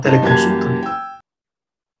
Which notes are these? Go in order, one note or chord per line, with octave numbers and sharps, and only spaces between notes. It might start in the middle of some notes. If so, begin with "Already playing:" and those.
G2 D#4 A5
F#2 E3 A#3 G4 A5 G#6
G5 E6